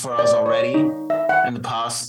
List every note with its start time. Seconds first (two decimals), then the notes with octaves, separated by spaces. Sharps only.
0.19 D5
0.46 C#5
0.74 D#4
1.10 E5
1.29 F#5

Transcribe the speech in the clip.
for us already in the past.